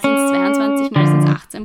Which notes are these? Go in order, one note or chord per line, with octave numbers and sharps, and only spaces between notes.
C#4
D3 F3